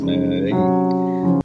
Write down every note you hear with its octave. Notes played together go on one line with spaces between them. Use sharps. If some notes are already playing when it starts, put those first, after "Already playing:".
Already playing: F#2 C#3 F3 G#3 D#4
C3 F#3 C#4
C#3 F3